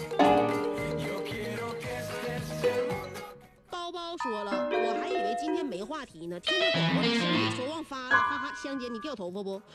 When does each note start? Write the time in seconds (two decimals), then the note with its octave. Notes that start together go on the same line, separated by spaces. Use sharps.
0.19 G3 C#4 D4 G#4 F#5
2.64 B4
4.20 A#5 B5 D#6 A6
4.51 B3 D#4 D5
4.71 F#4 G#4 A4 F5 G6
4.96 D#4
5.11 B4 F5
5.48 F#4
6.49 D#5
6.62 E5
6.75 E3
6.89 F2
7.03 A#3
7.21 F3
7.34 A2
8.11 B5 C6 D6 F#6 G#6